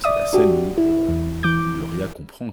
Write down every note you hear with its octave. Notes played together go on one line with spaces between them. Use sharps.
D5 E5 D#6
D4 F#4 G4
E4
E2
E3 D6 G6